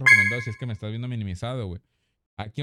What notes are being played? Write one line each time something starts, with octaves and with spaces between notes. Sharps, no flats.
C6 G#6 C7 C#7